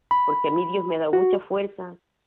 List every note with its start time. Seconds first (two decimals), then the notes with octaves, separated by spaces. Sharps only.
0.11 B5
1.13 F#4